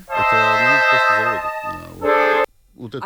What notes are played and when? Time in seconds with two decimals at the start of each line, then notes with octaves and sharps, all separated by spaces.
0.10 C5 D#5 E5 A5 D#6
2.02 D4 G#4 A4 C5